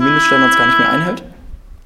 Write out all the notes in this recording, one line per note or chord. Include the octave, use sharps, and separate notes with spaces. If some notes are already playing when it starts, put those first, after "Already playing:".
E4